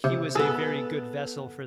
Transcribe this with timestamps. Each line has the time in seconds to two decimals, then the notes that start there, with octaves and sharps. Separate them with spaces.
0.04 C3
0.36 B3 G#4 A4